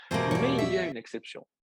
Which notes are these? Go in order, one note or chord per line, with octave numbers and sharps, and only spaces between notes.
E2 B2 G3 A#3 C5
C#5
D5
E5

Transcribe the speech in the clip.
Mais il y a une exception